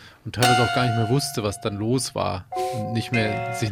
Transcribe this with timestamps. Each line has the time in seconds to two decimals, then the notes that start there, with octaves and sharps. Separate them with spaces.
0.43 F5 F#5
2.52 F#4 C5 F#5
3.14 F#3 F5 C7 D#7 E7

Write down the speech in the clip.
und teilweise auch gar nicht mehr wusste, was dann los war und nicht mehr, sich